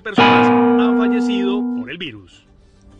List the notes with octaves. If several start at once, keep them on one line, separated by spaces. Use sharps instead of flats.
B3 A#4 G#5 B5